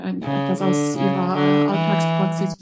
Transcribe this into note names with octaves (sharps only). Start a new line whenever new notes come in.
C#3
D3
C#3
D3
E3